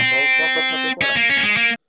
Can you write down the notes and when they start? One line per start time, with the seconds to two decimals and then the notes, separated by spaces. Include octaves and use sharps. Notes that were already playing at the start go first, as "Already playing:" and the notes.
Already playing: C4
1.02 C#4
1.16 A#3
1.29 C#4
1.37 A#3
1.43 G#3
1.57 A#3